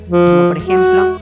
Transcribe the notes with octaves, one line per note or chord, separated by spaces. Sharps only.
F3
F#4